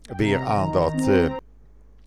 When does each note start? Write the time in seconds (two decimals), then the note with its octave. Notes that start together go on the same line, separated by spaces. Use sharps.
0.10 G5
0.19 C3 A#5
0.38 C3
0.56 D#3
0.74 D#3
0.93 C4 A#5
1.11 C4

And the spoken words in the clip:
weer aan dat